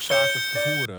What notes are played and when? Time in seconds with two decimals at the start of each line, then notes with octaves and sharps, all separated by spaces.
0.09 C#5 G6 C#7 G7
0.55 D5